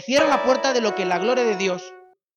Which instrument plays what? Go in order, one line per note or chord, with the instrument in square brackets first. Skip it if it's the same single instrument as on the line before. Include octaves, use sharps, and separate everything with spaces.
[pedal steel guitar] E4 A#4 G#5 [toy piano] C#5 D#6 [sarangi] D5
[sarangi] F#4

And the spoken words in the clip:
cierra la puerta de lo que la gloria de Dios